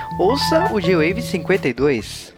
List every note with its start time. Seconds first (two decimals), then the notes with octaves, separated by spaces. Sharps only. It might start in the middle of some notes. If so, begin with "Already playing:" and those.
Already playing: E2 A5
0.11 E3
0.30 E2 B5
0.41 A5
0.47 E3
0.53 E5
0.61 A5
0.65 F#2 F#5
0.84 E3 C#5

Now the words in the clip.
ouça o J-Wave 52.